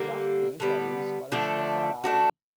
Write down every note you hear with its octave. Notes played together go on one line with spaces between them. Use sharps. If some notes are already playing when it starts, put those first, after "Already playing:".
Already playing: D3 G3 A#3
D3 G3 B3
D3 F3 A3 D4
A3 D4 F#4